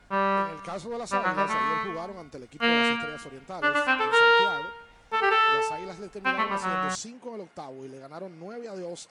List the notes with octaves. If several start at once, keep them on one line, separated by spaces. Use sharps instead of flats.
G3
G3
F#3
G3
A3
A#3
D4
D4
C4
A4
A#4
A4
G4
A4
C4
A3
G3
F#3